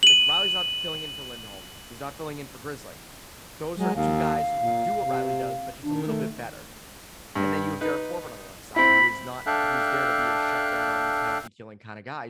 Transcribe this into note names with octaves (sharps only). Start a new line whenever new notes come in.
D#7 F#7
F#3 G#3
D#2 F5
A#2
C3
D#3 D4
A3
G2
D#4 B4
C4 E4 B5
D4 A4 E5 F5 G5 F#6